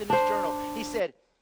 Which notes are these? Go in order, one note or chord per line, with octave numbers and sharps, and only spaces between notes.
D4 C5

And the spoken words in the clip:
in his journal. He said,